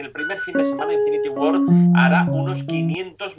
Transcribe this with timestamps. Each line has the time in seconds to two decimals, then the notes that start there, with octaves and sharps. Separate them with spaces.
0.18 F#6
0.55 C#4
0.79 G#4
1.36 C#4
1.68 F3
2.27 C#3
2.68 E3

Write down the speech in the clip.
el primer fin de semana Infinity War hará unos 500